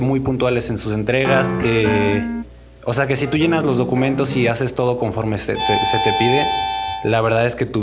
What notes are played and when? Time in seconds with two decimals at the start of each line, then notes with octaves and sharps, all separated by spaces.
1.25 B2 F#3 F4 A4 G5
1.61 B3 A4 A#4
1.84 A#3 D4 D#4 B4
2.12 A#3
3.25 G#4 A#4 F5
3.41 A2 F#3 A3 A#4
3.67 F#3 B3
3.96 F#4 A4 C5 D5 D#5 F#5
4.12 E3 C4 D4
4.28 C3 D#3 G3 A#4 B4
5.56 G5 A5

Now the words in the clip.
muy puntuales en sus entregas, que, o sea, que si tú llenas los documentos y haces todo conforme se te, se te pide, la verdad es que tu